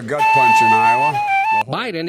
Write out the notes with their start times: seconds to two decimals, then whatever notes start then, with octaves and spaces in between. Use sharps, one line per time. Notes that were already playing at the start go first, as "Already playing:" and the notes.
0.19 A5
1.13 G#5
1.28 G5
1.44 A5